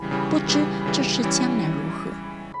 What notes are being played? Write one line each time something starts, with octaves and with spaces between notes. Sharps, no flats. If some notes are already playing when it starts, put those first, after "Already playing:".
Already playing: C#3 E3 G3
C#3 E3 G3
C#3 E3 G3
C#3 E3 G3
E3 G3 C#4 E4